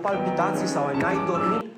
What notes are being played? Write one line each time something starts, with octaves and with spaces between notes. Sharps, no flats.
D#3 F#3 B3 D#4 G5
F3 G#3 C#4
E3 G#3 C#4 A5
D6
A#2 F#3 A3 D4 E6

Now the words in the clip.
palpitații, sau ai n-ai dormit?